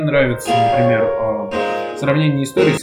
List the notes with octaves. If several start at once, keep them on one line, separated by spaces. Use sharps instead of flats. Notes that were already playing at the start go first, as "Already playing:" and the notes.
Already playing: D#5
A#4
C5
G3 A#3 F4 G#4
F5
C#5
C#5
A#4
A#2 G#3 D#4 C5
C5
D#3 G#3 C4 D#4 G#4 A#4